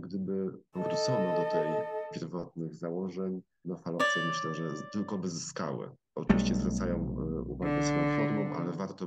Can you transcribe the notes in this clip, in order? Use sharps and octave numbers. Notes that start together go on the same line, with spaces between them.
A4 D#5
C#5 D5
B1 G3 A3
D3